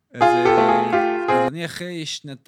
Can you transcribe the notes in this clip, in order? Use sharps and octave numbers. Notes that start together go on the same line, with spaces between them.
F4 G#4
G4 A4
A3
G#4
F4 G4
C4 G#4